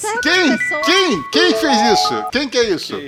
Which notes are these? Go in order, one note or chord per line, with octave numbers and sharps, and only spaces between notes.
F#6
D7
B6
C#6
A4
E5
G#5
F#5
D#6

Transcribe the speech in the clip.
certas Quem? pessoas Quem? Quem fez isso? Quem que é isso?